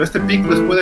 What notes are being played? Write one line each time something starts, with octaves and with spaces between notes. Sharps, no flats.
G2
E3 A3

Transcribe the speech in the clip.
este pick les puede